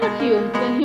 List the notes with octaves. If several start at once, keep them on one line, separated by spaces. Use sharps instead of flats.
B2 G#3
A#3
A#3
G#3 B3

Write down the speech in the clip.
בקיום, כי אני